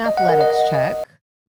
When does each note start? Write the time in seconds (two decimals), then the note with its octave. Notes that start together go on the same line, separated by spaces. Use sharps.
0.06 D#5
0.17 F#5
0.29 A#4
0.41 D#5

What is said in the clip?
athletics check.